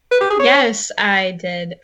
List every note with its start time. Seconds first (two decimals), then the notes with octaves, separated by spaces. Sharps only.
0.11 B4
0.21 G4
0.30 G#4
0.39 C#5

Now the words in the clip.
Yes, I did.